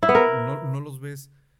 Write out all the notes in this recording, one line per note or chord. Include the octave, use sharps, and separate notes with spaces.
E4
B3
A#4